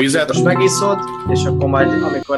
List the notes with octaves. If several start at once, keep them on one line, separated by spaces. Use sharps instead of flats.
C3 E3 F3 B3 F#4
F#4 A5 C6 E6
F#2 B2 D3 F#4
F#3 D#4 F4 C5 F6 A#6